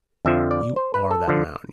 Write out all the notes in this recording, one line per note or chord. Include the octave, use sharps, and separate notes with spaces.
F2 D3 F3 E5
D5
C5
B4
A4
D3 F3